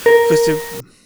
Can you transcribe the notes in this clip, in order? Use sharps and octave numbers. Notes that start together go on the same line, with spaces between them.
A#4